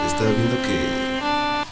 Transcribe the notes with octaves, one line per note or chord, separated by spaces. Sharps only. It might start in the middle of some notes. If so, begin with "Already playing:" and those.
Already playing: D4
C4
D4